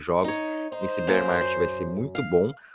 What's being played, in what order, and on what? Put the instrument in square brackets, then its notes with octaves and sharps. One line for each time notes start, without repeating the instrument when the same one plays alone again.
[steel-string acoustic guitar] D#4 C#5
[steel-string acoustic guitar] D#4 [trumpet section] C5
[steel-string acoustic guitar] F#2 F#3 A#3
F#2
F5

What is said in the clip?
jogos. Nesse bear market vai ser muito bom,